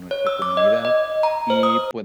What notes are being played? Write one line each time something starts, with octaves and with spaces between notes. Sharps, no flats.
C#5
E6
D6
D#5
D#5
A#5
C5
D#6